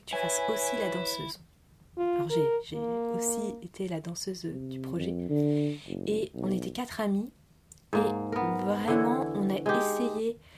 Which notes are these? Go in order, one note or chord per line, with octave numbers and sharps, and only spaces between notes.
E4 B4 C#5 G#5
F4
A#4
A#3
C3
F2
D3
F#1
B1
G#2 A#3
B3 A#4
D3 E3 C#5
G#3 D#4 G4